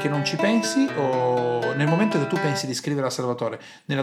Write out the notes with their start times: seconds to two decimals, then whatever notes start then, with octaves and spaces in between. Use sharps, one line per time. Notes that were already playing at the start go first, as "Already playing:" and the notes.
Already playing: G3
0.14 C#4
0.39 E4
0.63 A3
0.88 B2
1.13 E3
1.37 E3
1.62 A3
1.87 E4
2.11 G3
2.36 G3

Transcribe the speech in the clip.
che non ci pensi o nel momento che tu pensi di scrivere a Salvatore, nella